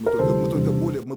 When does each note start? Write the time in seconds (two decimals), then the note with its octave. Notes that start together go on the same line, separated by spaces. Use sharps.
0.06 A#4
0.19 D2 C3 E3 G3 A4 C5
0.54 E2 C3 G3 D4